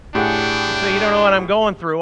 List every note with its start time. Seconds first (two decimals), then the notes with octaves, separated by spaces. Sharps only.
0.15 A2 D4 G4 G#4 F#5 G5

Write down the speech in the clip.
You say, You don't know what I'm going through.